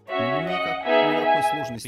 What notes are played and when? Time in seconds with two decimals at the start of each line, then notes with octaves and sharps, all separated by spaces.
0.10 C#4 F#4 C#5 E5
0.47 D#5 F#5
0.85 B3 D#4 G#4 E5 G#5
1.22 E5 G#5